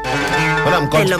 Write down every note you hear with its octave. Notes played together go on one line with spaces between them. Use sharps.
B2
C#3
G2
F2
D#3